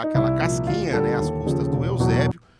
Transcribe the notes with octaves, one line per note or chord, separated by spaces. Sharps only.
D#4
C2 E4
A#2 F3
D2 F4
D3 G3 A4
D#2
C#3 F3
E1
E2 B2 F#3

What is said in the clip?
aquela casquinha, né, às custas do Eusébio,